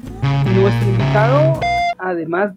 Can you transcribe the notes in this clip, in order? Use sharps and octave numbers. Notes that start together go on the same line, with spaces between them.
C#3
A#2
C#3 E5
F5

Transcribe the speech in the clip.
nuestro invitado, además